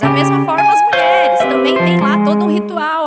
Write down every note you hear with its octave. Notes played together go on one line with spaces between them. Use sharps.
C#3 G4
G#5
C5 C#5 F5 G#5 G6
C4 G4 B4 E5
F3 C5
G#3